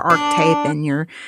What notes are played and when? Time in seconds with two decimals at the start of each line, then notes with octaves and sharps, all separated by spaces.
0.10 D4